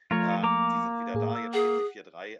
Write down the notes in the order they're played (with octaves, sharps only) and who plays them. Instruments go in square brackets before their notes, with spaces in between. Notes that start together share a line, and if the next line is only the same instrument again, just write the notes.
[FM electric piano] F3 A3 C#7 [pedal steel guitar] F4 A#4 C#5
[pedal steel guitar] A#3 A#5 D6
[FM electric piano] A2 G#4
E6
[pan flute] G#4 [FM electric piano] F#5